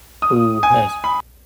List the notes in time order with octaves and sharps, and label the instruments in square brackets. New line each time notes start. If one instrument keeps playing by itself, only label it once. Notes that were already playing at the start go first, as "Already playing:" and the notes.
[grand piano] D#6
G#5
B5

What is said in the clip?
who has